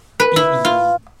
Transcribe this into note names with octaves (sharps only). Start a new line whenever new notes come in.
B4
E4
F4